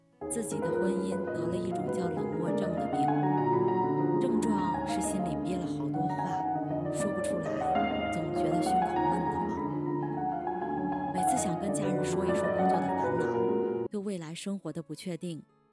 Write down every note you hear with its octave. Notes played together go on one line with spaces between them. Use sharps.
D#2 G#4
D#2
G#3 A#4
B4
F3 A#4
F#2
G#3
F3 B4
A#2 D#5
F2
F2
F#3 F5
G#2 B4
F2 A#4
G#3 G#4
D3 A#4
G#3 D5
F2 D#5
G#3 F5
D3 F#5
D3 G#5
F#3 A#5
A#2 A#5
F#3 B5
F#3 A#5
D3
F3
G#3
D2
G#2 A#5
G#2 A#5
D#2 G#5
D#2 F5
D2 D#5
D2 F5
G#3
G#2
D3
D3
F#2 F#5
D#3 A#5
G#5
D#3 F#5
D#3 F#5
D3 D#5
F2 D#5
D#3 D5
G#2 D5
D#2
G#3
D#2 D#5
D#2 F#5
G#3 F5
G#2 D#5
D#2
F3
D#2 F5
D#2 F5
G#3 F#5
F3 G#5
D#2 A#5
G#3 G#5
F2 A#5
G#3 A#5
D3 B5
F3
D3 A#5
D2 G#5
G#3 F#5
F3 F5
F#3 G#5
D2 G#5
F#2 G#5
F#2 G#5
D#3 G#5
F#5
D#3
F5
F2 D#5
F2
D3 D5
F#3 B4
F2
F2
G#2 D5
F#3 D#5
F#2 F#5
F#2 G#5
F#3 A#5
A#2 B4
A#2 A#4
F#3 A#4
G#3
A#2